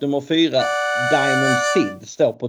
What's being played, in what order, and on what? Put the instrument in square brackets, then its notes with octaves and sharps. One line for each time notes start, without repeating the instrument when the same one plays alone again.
[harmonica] D5 F#5